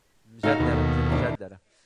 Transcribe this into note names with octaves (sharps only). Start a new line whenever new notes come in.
D#4 F#4 A4 F5
D#2 B2
E3 D4